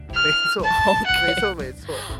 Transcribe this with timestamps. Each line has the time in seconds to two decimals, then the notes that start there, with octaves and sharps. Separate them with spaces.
0.15 F6
0.64 A5
1.06 F#5